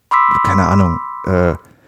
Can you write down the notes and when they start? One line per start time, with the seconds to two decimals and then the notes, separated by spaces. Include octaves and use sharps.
0.11 B5 C6 D6 E6 B6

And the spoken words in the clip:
Keine Ahnung, äh, äh,